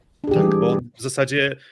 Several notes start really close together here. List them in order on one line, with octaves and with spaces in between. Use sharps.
D4 G#4 G4 E3 G3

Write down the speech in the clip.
Tak. Bo w zasadzie